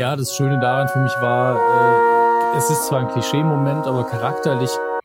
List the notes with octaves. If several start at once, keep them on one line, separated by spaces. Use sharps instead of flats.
F#4 C#5 F#5
A#3 F4 A#4
C4 D#4 A#4
D#4 F#4 A#4 C#5 F#5